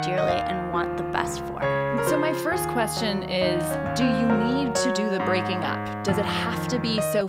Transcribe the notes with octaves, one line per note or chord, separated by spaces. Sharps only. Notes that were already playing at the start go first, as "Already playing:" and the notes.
Already playing: D#3 F#5
D#5
D#2 F5
F3
C#2
C#3 C#5
A#4
F3 C5
D#2 G#4
F#3
D#2 D#4
C#4
D#2
C4
F#3 A#4
F#3 C#5
G#2
G#2
F2
D#3
D#5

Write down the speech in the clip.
dearly and want the best for?" So my first question is do you need to do the breaking up? Does it have to be so